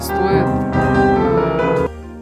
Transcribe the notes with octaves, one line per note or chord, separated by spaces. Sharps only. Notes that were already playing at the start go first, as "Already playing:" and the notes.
Already playing: A#2 G3 A#3 C#4
G4
E2 C3 D#3 G3 C4
E2 C3 D#3 G3 C4 G4
G4
C#3 F3 A3 A4
A#4
C#3 F3 A3 B4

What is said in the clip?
стоит э,